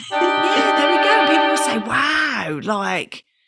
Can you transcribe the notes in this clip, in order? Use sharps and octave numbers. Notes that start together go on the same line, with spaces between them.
D4 D#4 G4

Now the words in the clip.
yeah, there we go. And people would say, "Wow, like